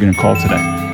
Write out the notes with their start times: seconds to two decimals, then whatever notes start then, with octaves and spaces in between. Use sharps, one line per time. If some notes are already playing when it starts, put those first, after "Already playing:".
0.13 C#7
0.20 E3
0.35 E7
0.49 C4
0.57 C#7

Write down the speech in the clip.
going to call today